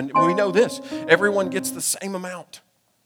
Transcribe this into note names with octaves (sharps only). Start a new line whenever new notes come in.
C4 C5 D#5 G#5 C6
C#4
D#4
C#4
C4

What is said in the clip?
And we know this everyone gets the same amount.